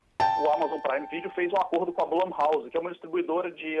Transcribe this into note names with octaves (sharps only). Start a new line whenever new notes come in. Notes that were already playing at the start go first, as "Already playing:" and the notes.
G5 A5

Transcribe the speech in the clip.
o Amazon Prime Video fez um acordo com a Blumhouse, que é uma distribuidora de,